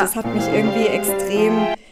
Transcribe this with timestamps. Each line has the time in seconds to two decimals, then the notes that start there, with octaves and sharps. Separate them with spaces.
0.24 A#2 G4 C5 F5
0.38 E3
0.52 C#3
0.66 G3
0.80 G#3
1.08 G3
1.36 F3 F4 G#4 E5 G5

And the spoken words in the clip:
das hat mich irgendwie extrem